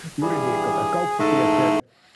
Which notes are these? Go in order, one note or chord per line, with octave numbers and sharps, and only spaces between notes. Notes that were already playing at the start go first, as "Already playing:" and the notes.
G2 E3 G3 G#4
G#2 E3 A3 A4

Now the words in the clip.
juridiikka tai kauppatieteet.